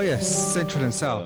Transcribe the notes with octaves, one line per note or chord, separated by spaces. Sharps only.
G3
F#3
D#3
G4
G3